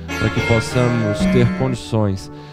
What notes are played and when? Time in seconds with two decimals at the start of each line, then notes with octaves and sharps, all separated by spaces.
0.08 C#4 F4 A4
0.36 A#3 C4 A#4
0.71 F2 D#3 G4
1.20 D3 F#3 F4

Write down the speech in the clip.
para que possamos ter condições